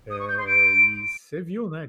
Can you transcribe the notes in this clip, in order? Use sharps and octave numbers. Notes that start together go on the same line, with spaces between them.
D#6
C#6
G6
C6
D7